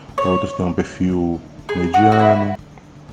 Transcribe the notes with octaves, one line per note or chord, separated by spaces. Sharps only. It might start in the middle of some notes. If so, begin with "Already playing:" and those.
C#5
G#4
F#4
F#4
E4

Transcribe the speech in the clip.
outros têm um perfil mediano,